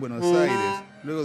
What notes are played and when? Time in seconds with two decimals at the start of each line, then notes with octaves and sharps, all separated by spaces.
0.17 F3
0.47 G3